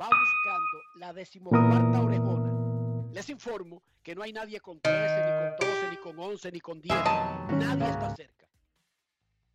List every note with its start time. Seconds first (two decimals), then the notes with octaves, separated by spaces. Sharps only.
0.12 D#6
1.51 A#2 E3 B3 A#4 E5 D#6
4.85 D#3
5.61 G4
6.90 F2 B2 D#3 G#3 A#3 G#4 B4 E5
7.05 F#3 G4 D#5 A5
7.49 G#2 D#3 F#3 G3 C#4 F#4
7.80 C#2 G#2 C#3 A#3 F#4